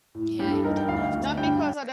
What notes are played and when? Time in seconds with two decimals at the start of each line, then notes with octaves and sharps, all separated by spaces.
0.15 A2
0.39 G2 G4
0.51 A4
0.64 D#4 A#4
0.77 G5
0.89 D2 F5
1.13 D2
1.37 G2 G5